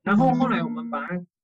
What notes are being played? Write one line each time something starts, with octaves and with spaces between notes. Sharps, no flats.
G#3
E3
B3
A#3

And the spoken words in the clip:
然后后来我们把它